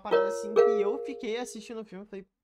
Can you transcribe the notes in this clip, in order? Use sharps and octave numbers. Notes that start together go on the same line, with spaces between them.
F4 A#4 C#5
G#4 A#4 F5